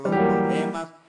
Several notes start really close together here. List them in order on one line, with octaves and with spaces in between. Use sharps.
G3 E3 G4 F#3 A#3